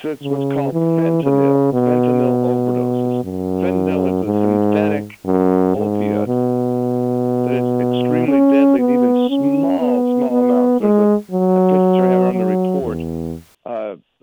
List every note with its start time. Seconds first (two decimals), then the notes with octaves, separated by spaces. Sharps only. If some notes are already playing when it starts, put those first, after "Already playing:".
0.22 C#3
0.72 E3
1.23 C#3
1.73 B2
3.24 F#2
4.25 G#2
5.25 F#2
5.76 G#2
6.27 B2
8.28 C#4
8.79 B3
9.30 C#4
9.79 B3
10.30 B3
10.81 G#3
11.31 F#3
12.32 F#3
12.82 E2